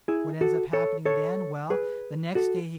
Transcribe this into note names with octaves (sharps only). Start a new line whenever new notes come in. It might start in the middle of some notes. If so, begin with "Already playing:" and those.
E4 G#4
F#4 A4
A4 C#5
A4 C#5
G#4 B4
F#4 A4